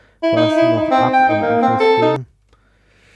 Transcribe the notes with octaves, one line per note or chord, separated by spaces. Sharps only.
E4
D#4
E4
D#4
C4
G5
D#4
A#3
C4
A4
D#4